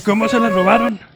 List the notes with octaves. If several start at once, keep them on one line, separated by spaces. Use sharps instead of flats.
C#5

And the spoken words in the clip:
cómo se la robaron?